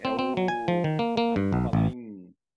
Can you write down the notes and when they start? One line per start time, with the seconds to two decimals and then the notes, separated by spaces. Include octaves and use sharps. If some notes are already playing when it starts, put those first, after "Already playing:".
0.05 C4
0.19 C4
0.37 F#3
0.48 G#5
0.68 F3
0.84 D#3
0.99 A#3
1.17 A#3
1.36 G2
1.52 B1
1.73 A1